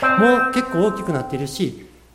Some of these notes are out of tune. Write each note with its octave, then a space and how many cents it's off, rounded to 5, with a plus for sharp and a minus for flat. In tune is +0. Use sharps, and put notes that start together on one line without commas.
C4 -10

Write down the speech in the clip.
もう結構大きくなっているし